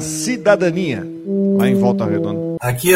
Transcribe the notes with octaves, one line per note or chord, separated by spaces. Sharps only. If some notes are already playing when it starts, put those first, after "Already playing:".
Already playing: D#3
E3
G3
E3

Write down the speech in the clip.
Cidadania, lá em Volta Redonda. Aqui,